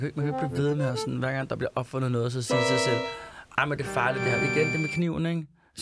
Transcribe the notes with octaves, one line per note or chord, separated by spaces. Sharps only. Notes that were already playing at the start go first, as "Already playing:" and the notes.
D3
C4
F2
D3
C5
A4
C4 A#4 B4 D5 E5
D#3 G3
B2 D7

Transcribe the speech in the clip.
kan, ikke- man kan ikke blive ved med at sådan, hver gang der bliver opfundet noget, så sige sig selv, ej, men det er farligt det her. Er igen det med kniven, ikke?